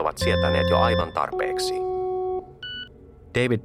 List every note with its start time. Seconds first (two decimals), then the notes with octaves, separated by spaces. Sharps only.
0.21 F2 C5 A6
1.32 F#4
2.63 F#6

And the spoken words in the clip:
ovat sietäneet jo aivan tarpeeksi. David